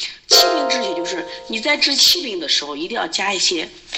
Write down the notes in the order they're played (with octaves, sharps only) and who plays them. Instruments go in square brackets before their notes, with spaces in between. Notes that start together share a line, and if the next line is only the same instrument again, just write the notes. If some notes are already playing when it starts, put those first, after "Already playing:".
[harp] G#4 A#4 C5 E5 F5 G5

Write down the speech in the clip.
气病治血就是你在治气病的时候，一定要加一些